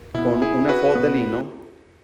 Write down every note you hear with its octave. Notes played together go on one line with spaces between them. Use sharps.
B2 B3 E4
E4 G#4
F#4 B4
B2 B3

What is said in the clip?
con un efod de lino.